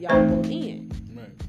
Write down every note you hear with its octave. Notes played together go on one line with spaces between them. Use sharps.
E3 A3 C4 D#4 C5